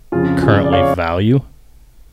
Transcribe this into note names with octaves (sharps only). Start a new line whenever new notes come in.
F2 C#3 F3 F4 G#4
F4 G#4
D5
C#5 F5